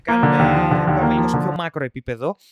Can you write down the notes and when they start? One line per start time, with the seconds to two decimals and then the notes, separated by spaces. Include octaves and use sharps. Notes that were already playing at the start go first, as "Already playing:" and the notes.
0.08 A#3
0.23 D3
0.39 D#2
0.55 F3
0.71 D3
0.87 D#2
1.02 A#3
1.17 F3
1.34 D3